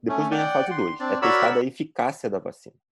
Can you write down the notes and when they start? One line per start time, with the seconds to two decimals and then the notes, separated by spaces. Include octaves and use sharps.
0.09 A3 C#4
0.31 D5 F#5 G5
0.71 C6
1.00 C4 D4 D5
1.22 F#4 A#4 C#5 D5 B5 E6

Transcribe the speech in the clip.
Depois vem a fase 2, é testada a eficácia da vacina.